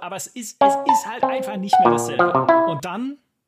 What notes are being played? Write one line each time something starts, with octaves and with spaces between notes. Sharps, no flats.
C#4
A5
C4
F#5
A#2
F3
C3
E4